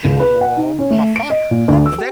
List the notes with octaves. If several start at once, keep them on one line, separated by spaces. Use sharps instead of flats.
C#2
B4
F#5
D#4
C#4
A3
D7
D#5
A#2
D2
E6